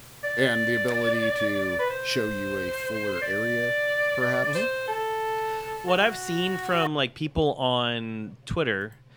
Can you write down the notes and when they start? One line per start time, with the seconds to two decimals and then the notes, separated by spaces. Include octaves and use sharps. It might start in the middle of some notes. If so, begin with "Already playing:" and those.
0.24 D5
1.79 B4
1.90 C5
3.22 D5
4.55 C5
4.88 A4
5.88 F#4